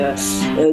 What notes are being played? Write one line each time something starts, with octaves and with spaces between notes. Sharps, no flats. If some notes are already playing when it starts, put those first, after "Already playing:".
Already playing: G2
C3